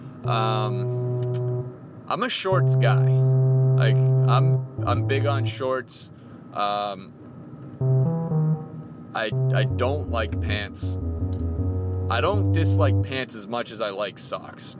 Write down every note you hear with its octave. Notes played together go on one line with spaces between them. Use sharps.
B2
C3
A2
G2
A2
C3
E3
D#3
C3
F#2
E2
F#2
E2
F#2
F#2
E2
F#2
E2
F#2
G2